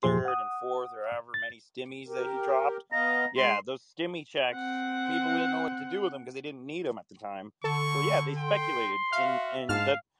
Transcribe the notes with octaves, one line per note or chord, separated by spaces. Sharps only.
E2 A#2 F3 G#4 C6
F#5 D#6
A6
G4 A#4
B3 D#5 F5 A#5
G#3 C6
C4 F#5
D3 A4 C#6
G5 C6
F#4 E5 F5
G#2 G#3 D4 F5 A5 F6